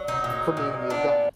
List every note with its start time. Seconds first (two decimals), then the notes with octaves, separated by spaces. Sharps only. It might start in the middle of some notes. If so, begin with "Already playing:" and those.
Already playing: F#3
0.08 D#4
0.24 A#2
0.57 A#2
0.90 B3 D4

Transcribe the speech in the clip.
From the enemy of God.